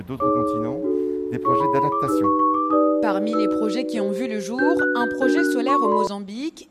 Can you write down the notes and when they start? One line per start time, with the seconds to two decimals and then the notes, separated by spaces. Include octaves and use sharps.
0.20 D#4 G#4 C#5 D6
0.82 D4 F#4 A4
1.45 E4 G#4 C#5 C#6
1.60 B5
1.76 B5
1.92 D6
2.08 D#4 G4 B4 E6
2.24 C#6
2.39 C#6
2.54 D6
2.70 D#4 G4 B4 D5 D#6
3.33 D#4 F#4 B4 D5 E6
3.96 G4 C5
4.59 D4 F#4 B4 G6
4.79 F#6
5.01 G6
5.21 D4 F#4 A#4 G6
5.37 F#6
5.68 C#6
5.84 F#4 A4 D5 C6
5.92 B5